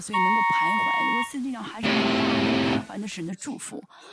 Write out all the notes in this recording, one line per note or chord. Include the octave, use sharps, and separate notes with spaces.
A#5 C#6
A2 C3